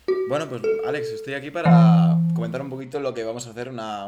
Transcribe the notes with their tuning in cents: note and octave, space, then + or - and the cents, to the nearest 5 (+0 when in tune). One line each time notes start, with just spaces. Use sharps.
F#4 +25
A4 +5
E3 +20